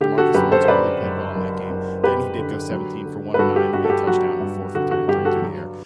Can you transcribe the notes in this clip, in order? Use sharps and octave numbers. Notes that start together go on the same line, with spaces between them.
D3 G4
F#4 A4
F#2 G4 B4
A4 C5
C5
F#2 B4 D5
F#1
F#1
F#1
F#1 G4 B4
D3
F#3
D3
B4
G2 F#4 A4
G4
G2 F#4
A4
G4
F#3 F#4
G2
D3 F#4
F#4
G2 G4
F#4 A4
F#3